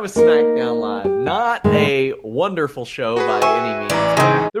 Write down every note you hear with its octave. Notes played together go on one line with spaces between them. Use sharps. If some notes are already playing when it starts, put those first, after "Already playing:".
A#3 D#4 A#4
G4
F#5
A2 D#3 G#3
F#4 G#4 B4
E5 G#5 C#6
A1 E3 D5 A#5
C#3 G#3 C4 D#4